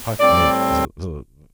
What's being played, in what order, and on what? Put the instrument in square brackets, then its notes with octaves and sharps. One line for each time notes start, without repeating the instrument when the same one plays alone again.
[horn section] A2 G3 C4 D5